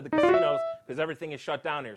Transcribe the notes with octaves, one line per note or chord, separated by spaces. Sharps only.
D#4
D5
F4
F#4
E5